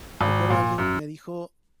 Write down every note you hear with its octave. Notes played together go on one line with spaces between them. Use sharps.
G#1
A#2
F#2